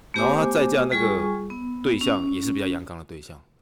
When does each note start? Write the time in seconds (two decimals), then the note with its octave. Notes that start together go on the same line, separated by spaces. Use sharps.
0.14 A3 B3 G4 C5 G#5 D6
0.92 G3 F4 G#4 G#5 C#6
1.50 B3
2.01 C#4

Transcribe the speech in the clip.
然后他再嫁那个对象也是比较阳刚的对象，